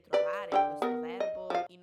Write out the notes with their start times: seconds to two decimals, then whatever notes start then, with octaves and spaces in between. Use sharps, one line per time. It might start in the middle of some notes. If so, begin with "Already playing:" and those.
0.13 B4 D5
0.52 D3 C#4 G5
0.82 B3 A#4
1.20 D#5
1.50 F3 F5